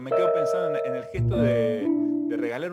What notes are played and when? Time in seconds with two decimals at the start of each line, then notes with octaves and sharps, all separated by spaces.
0.11 A#4 C#5 D#5 E5 E6
1.14 C2 A#2
1.33 A#3 D5
1.81 D4 E4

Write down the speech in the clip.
me quedo pensando en, el gesto de, regalar